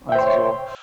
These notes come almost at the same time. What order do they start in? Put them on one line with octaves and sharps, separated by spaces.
E5 G5 C5 C6 C#5